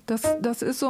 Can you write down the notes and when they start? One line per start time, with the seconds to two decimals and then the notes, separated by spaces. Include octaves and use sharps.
0.24 D#4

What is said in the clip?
Das, das ist so.